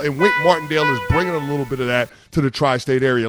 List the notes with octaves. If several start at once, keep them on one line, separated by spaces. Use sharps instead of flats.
B4
B4
A4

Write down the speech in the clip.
And Wink Martindale is bringing a little bit of that to the tri-state area.